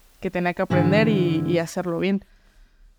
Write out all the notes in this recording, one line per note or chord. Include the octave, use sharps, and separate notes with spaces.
G#2 D3 E3 E4